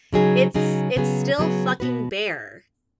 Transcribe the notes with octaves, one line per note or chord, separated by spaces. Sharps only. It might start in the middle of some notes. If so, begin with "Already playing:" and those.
C#3 F#3 D#4 G#4
C#3 F#3 D#4 G#4
C#3 F#3 B3 G#4
C#3 F#3 B3 G#4
B2 B3 F#4 B4